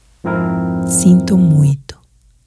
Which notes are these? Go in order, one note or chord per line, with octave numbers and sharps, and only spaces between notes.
F2 G#2 F3 C4 E4 A#4